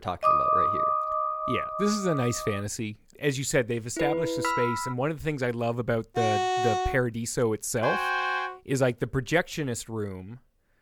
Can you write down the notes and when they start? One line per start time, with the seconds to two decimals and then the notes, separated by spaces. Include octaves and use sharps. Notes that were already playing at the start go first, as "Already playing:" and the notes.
0.23 D#5 D6 D#6
3.97 E4 B4
4.45 B5 E6 F6 B6
6.16 F#4
7.83 F#4 C5 G5 G#5